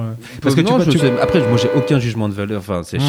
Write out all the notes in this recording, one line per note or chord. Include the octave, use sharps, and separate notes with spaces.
F#2 G#3 D4 B4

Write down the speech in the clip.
Ah. Euh, parce que non, tu, je, après, moi, j'ai aucun jugement de valeur. Enfin, c'est hmm.